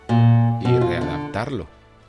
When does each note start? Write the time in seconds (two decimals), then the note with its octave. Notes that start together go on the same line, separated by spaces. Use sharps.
0.09 A#2
0.65 B2
0.81 F4
1.01 D3